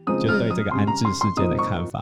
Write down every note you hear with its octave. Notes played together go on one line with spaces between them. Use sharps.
C#3 F3 G#3 C4 D#4 D#6
F6
D#6
C3 G3 C#4 C6
A#5
C6
C6
A#2 F3 C4 D#4 D#6
C#6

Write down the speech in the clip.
就对这个安置事件的看法。